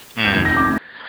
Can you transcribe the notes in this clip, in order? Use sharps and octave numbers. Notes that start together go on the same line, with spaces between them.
G6
F1 F2 D#3 G#3 G#6
A#6
D6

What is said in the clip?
Mm.